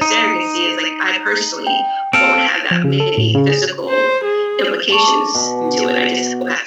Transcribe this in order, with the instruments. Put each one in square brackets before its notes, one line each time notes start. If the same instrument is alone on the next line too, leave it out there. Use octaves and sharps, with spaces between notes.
[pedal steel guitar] D#4
[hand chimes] G5
[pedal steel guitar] C4 A4 F5 [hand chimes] D7
[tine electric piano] F3
C#3
A4
A2
C#3
G#4
[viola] C5
G#4
[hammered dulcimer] A5 C#6 D6
B2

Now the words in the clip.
surrogacy is like I personally won't have that many physical implications mm-hmm. to it. I just will have